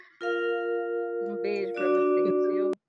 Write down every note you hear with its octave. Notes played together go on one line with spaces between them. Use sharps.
F4 A#4 F5
D4 F#4 D5